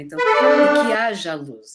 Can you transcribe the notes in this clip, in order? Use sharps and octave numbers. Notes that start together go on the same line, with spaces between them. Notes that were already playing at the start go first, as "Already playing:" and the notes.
B4
A4
D5
C4
D4